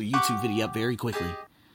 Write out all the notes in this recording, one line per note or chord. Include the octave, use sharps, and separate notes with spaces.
G4 F#5 C#6 D6
G4 G#4 D#5